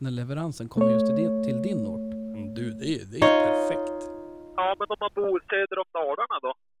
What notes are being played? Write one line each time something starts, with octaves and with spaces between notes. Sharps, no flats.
A3 C#5
D#4 F4 C#5 D#5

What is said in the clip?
när leveransen kommer just till din, till din ort. Men du, det är, ju- det är ju perfekt. Ja, men om man bor söder om Dalarna då?